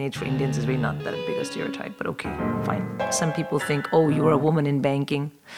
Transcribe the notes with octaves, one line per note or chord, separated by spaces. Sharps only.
D2
G#4
B4
C#4
D2 D#7
F#2 A#2 D3 F3 G3 G#3
C5 C#5 E5 G5 G#5
E6 F#6 G#6 A6 B6 F7
G2 B2